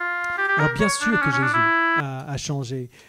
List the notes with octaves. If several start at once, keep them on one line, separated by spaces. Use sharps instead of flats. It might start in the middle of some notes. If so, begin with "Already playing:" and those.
Already playing: F4
G4
G4
A#4
C#5
D4
D4
C#4
C#4
D4
E4